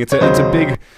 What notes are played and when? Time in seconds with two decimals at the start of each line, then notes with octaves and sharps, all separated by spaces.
0.12 C#5
0.21 D#2 C#3 F#3 C4 C5 D#5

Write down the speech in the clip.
It's a it's a big